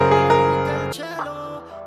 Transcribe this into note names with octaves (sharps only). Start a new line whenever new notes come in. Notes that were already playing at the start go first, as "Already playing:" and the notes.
Already playing: F#1 F#2 C#3 G#4 A#4 C5
G#4
A#4